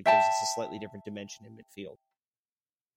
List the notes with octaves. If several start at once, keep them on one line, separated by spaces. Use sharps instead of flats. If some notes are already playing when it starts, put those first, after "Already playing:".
E5 G5 A5